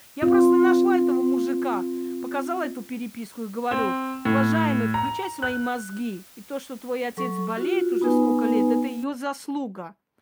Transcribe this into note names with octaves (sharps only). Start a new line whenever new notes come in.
C4 F4
C4
A2
A#5
F#6
F#3 A4 C#6
F4 F#4
B3 D#4 B4 G#5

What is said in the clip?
Я просто нашла этого мужика, показала эту переписку и говорю, уважаемый, включай свои мозги. И то, что твой отец болеет уже сколько лет, это ее заслуга.